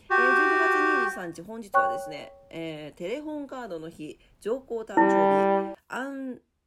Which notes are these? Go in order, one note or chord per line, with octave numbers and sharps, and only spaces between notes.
F#4 G4
C#5 G5 C#6 F#6
G3 E4